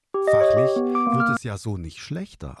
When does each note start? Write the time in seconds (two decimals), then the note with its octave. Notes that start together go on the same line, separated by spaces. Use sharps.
0.14 G4
0.27 D#5
0.41 C#5
0.57 G4
0.76 B3
0.95 D6
1.07 A#3
1.20 F6